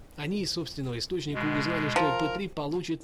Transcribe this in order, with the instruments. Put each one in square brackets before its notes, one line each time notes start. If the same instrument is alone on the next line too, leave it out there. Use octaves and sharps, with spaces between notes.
[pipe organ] B2 G#3
[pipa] F3 [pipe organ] A#4 A#5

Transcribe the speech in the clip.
они из собственного источника узнали, что IP3 получит